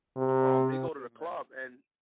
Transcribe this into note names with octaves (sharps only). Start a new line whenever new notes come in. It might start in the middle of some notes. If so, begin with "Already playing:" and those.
C3